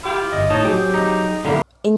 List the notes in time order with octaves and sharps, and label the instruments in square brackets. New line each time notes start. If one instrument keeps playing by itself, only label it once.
[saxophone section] E4 F4 G4
[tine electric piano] G1 D#5
[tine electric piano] A2 C#5 A5 [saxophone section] D#4
[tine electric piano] F#3 G#4 [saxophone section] C4 G4
[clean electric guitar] D#4
[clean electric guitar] D3 G3 A#3 [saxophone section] B3 E4